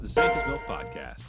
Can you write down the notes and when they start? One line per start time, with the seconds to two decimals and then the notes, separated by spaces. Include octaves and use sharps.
0.17 A#4 F5